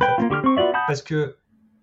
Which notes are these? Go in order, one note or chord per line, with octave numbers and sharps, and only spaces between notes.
B4 G5
A#3 C4 F4
D3 G4 C#6 F6
C4 C#6
B3 F4 F#4 D5 E5
F#5 A5 B5 D#6 G6